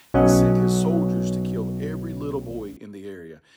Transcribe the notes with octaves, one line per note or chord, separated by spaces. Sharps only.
B1 F#3 C#4 D#5 F#5